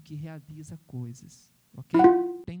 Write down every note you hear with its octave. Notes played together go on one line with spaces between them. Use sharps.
E4 F4 F#5